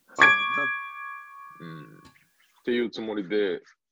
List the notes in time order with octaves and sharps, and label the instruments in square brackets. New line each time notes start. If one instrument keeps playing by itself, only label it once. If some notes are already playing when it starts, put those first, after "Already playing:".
[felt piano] C#6 D6 G#6 D7